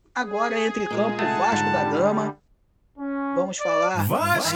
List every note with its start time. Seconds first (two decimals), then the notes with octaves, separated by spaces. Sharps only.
0.21 G#4
0.91 A#2 G#3
1.19 A3 F#5 A5
1.52 G#2 D3 G3
2.98 C#4
3.60 D5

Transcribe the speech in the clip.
agora entre campo Vasco da Gama. Vamos falar Vasco!